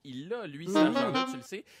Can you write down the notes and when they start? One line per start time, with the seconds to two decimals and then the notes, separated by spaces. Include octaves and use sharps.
0.75 D#3 D#4
0.95 C#4
1.15 C4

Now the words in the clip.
Il a, lui, cet Mhm. argent-là, tu le sais.